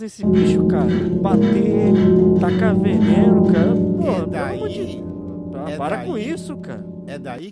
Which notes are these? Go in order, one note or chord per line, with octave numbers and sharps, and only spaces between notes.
F1 F#3 G#3
D#2
F1
F#1
F2
F#1
A1 G#3 A#3
A2
A1
G3
F#1 F#3 G#3
F2 F#3 G#3
F#1 F#3 G#3
G#1 F#3
F#2
G3
G#1
F#1 A3
G#3
F2 G3
F#3 G#3
F#1
A1
G2